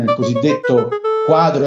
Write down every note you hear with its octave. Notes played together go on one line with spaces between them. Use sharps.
D5
C#5
C#5
C5
B4
A4
G#4
A4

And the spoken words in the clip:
nel cosiddetto quadro